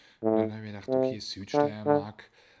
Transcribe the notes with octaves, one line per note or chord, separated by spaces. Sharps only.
A2
C3
D3
D3